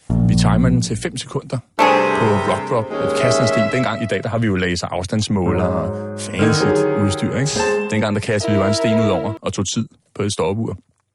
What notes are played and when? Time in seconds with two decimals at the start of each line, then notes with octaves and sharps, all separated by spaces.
0.10 A#1
1.79 G2 C3 A3 D4 G#4 C5
2.90 D#2 G#3 C#4
3.21 E5
5.46 G#2 F#3 D#4
6.39 D3 D#3 D#4 F6 G#6
6.60 F#3 G4 G#4
7.56 G#3 C5 A5
8.41 E4 A#4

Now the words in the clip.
vi timer den til 5 sekunder på rock drop. Vi kaster en sten. Dengang i dag, der har vi jo laser afstandsmåler og fancy udstyr, ikke? Dengang, der kastede vi bare en sten ud over og tog tid på et stopur.